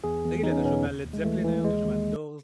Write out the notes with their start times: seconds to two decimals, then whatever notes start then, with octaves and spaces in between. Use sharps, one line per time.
0.04 E2 G#4
0.24 E2
0.43 E2 D#4
0.51 C#4
0.57 B3
0.64 B2 C#4
0.84 D#2
1.04 D#2
1.13 G#3
1.25 E3 A3
1.44 E3
1.65 D#2 G#3
1.85 D#2